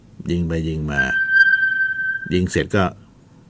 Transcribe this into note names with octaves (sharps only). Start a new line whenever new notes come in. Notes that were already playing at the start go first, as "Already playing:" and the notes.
G6